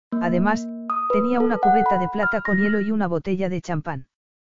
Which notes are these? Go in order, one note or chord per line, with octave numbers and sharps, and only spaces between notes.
A#3
D#6
B4
A4
F#5
B5
F6
A#6
F6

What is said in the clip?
además, tenía una cubeta de plata con hielo y una botella de champán.